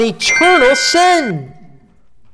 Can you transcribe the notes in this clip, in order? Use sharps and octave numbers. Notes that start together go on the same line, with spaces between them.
D7
C7
G6
G7
F#6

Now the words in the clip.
eternal sin.